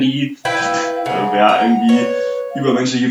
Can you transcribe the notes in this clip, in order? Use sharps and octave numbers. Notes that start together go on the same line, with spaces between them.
E4 B4 F5 G5
C#3 F#5
A#5
B4 C#5
F5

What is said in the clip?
die, äh, ja, irgendwie übermenschliche